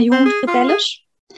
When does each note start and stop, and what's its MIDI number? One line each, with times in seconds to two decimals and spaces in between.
0.12 0.25 60
0.26 0.40 68
0.47 0.65 65
0.69 0.78 68